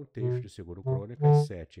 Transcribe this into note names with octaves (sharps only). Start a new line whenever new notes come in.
B2
C3
D3